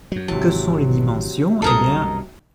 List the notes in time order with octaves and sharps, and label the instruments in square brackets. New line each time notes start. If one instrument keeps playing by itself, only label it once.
[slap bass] F#2 F#3
[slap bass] G#1 E3 [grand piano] C3 F#3 [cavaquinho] A5
[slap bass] C2 F#2 B2 [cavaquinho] A4 A#4 D#5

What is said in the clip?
que sont les dimensions? Eh bien,